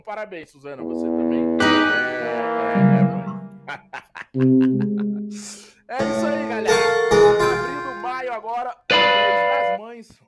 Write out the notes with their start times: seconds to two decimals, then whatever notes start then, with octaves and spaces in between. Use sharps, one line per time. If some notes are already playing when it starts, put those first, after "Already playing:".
0.79 E2
1.60 D#4 G4 G#4 B4 F#6
2.20 E3 A#3
2.75 C#3 F#3 G3
4.35 C3
4.74 G#3
5.99 A2
6.68 A4 A#4 F5 F#5 C#6
7.11 E3 G#3 A#4
7.40 F4 G5
8.91 B4 D5 F5 B5